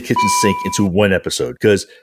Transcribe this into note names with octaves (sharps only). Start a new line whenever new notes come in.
B5 D7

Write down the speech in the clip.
kitchen sink into one episode because